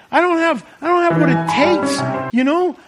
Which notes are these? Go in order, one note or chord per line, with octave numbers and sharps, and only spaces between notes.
E3
G#5
B5
G3
C#4
C3
C5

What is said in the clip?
I don't have I don't have what it takes, you know?